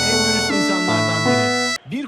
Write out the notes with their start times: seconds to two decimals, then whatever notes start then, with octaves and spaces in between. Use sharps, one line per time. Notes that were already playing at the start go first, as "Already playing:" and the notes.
Already playing: E1 F#5
0.11 A3
0.50 D4 E5
0.88 A2
1.25 B3